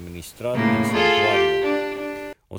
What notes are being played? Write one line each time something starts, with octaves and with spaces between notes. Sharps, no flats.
A2 C#3 A#3
F4 G#4 A4
G4
D4
D4